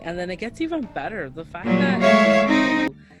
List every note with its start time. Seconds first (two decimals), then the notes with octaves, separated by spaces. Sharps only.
1.64 A#2 F#3 G3
2.01 G#3 A3 C#5 E5 F5
2.45 C4 D#4